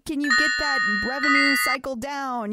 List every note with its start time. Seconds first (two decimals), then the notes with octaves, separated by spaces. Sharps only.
0.24 A6
0.30 D#6 F#6 A#6
1.23 D#6 F#6 B6
1.35 C7
1.46 B6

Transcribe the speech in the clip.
can you get that revenue cycle down?